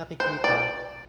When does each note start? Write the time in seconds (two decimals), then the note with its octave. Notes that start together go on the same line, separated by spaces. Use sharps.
0.20 C5
0.44 D5